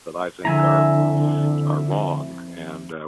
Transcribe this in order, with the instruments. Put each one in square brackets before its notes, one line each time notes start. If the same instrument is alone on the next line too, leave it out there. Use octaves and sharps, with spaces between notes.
[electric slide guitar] F2 E4 [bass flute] D3 [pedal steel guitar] E5 G#5 A#5